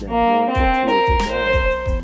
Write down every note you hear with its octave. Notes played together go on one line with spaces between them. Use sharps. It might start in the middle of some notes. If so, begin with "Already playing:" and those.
A#3
C4
A#4
C5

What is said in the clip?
down one or two of their guys,